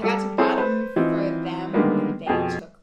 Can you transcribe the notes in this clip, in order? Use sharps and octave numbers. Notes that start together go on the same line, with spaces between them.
G3 A4
C4 E4 G#4 A4 C5 C#5
B4 C5
E3 C4 D#4 F4
D3 D#3 G3 G#3 A#3 B3
F2 B2 G#4 G5